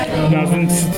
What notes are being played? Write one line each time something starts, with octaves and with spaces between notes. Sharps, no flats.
D#3
F3
F3
F3